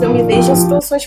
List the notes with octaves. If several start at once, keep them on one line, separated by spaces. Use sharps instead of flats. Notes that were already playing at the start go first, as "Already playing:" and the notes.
Already playing: D#3 F3 A#4
A#2
F3 G4
F3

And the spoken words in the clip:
eu me vejo em situações